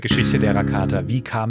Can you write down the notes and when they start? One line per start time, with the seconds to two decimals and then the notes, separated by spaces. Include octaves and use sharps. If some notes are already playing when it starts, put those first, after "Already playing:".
0.10 C#2 G#2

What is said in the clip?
Geschichte der Rakata. Wie kam